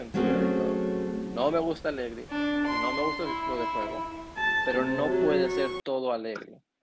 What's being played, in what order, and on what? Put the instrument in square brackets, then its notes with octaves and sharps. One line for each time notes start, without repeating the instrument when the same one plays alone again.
[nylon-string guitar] F#3 A3 C4 C#4 F#4 G#4
[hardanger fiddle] D4
C6
E4
E4
[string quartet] A5
C3
F#3
C#6